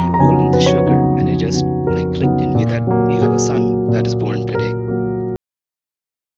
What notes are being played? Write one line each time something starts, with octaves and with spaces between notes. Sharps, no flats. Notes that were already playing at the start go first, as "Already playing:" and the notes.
Already playing: F2 A#5
A#5
C#3 F#3 B3 D#4 G#5
F2 B4
C#5
B4
C#3 F#3 B3 D#4
F2
C#3 F#3 B3 D#4
F2 A#4
C#3 F#3 B3 D#4
A#2
F#3 A#3
A#2 G#4
F#3 A#3
A#2
F#3 A#3
A#2 A#4
F#3 A#3